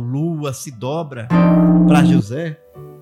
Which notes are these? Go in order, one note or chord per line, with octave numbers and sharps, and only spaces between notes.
F3 C4 D4 D#4 G5